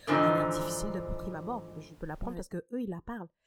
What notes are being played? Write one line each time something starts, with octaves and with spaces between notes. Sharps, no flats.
G#2 D3 E3 F3 C4 D#4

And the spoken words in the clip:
a l'air difficile de prime abord? Je peux l'apprendre parce que eux ils la parlent.